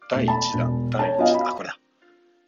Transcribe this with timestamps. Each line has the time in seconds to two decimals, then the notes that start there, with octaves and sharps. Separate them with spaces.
0.15 E1 A3
0.28 A5 B5
0.54 E1
0.99 C#5 A5
1.18 B3 F4 F#4 D#5 F5 G#5
1.34 B5